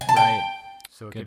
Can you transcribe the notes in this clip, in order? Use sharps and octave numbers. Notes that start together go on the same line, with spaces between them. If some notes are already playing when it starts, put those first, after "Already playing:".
G#5
A5
G5